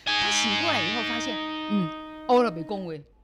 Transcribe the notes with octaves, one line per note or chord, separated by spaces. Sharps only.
D#4 G#5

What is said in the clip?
他醒过来以后发现，嗯，欧了被恭维，